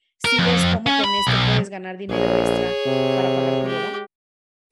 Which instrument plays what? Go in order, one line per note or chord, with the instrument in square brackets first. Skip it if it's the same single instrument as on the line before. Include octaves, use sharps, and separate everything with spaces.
[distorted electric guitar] A#4
F2
C#4
B5
B1
[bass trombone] A#1 [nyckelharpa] G#4 C#5
[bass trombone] C3
[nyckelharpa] G#3 G4